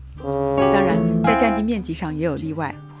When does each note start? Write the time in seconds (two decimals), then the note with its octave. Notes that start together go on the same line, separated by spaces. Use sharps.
0.25 C#3
0.58 C#4 F#4 G4 C#5
0.90 E3 F3 A3
1.24 C4 E4 F5 G#5